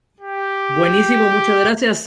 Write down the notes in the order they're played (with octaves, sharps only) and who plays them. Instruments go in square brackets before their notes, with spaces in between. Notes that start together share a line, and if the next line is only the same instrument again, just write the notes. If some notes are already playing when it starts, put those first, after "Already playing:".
[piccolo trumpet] G4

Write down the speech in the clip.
Buenísimo, muchas gracias.